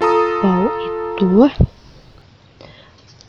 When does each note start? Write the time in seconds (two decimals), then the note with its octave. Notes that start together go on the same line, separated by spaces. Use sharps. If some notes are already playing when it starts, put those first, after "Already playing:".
0.01 F4 A4 A#5 D#6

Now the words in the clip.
Waw itu